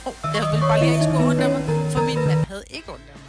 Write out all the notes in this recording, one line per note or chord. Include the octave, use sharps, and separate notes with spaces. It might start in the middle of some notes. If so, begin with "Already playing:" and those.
D#3 E5 E6
C#6
D#5 D#6
D#3
C#5 C#6
D#5
D#3 E4 E5
E5
D#4 D#5
D#3
B3 B4
D#3 C#4 C#5
D#3 A#4 A#5
D#3 A#4 A#5
B4 B5
D#3